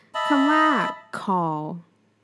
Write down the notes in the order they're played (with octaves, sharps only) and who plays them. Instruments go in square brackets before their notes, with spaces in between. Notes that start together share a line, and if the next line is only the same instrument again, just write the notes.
[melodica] D#5 E5 A5 B5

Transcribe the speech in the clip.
คำว่า call